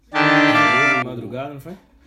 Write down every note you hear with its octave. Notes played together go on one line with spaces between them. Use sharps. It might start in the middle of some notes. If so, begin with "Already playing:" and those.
D3 D#3 D4 G4 A5
D5 E5 F5 D6